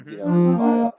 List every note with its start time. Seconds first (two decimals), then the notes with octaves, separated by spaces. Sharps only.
0.24 F3 D4
0.44 C4
0.54 A#3
0.63 D4